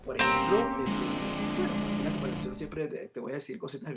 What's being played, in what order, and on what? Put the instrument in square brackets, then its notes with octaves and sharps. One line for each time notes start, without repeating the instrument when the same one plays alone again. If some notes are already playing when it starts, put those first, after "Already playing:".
[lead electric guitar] B2 G3 [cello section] A#3 C#4 G4 [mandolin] C4 A#5
[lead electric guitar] D3 F3 [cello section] G#3 D4